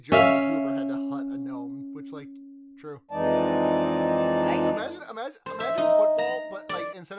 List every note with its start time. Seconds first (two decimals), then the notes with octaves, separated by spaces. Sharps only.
0.12 C#4 E5 F5
3.11 F2 E3 G#3 D#4 D5 A5
5.46 C5
5.60 E5
5.78 D#4
6.18 A#5
6.69 D5